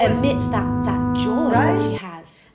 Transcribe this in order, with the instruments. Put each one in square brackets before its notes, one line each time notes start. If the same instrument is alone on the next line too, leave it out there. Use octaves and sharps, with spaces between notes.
[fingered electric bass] G#1 E2 A2 [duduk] B3
[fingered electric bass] A2 A3 [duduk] D4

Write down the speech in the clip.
I was- emits that that joy Right? that she has.